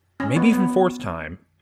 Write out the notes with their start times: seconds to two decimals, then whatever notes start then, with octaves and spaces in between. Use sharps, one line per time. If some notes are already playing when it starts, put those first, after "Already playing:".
0.20 C#4
0.36 B3
0.53 B3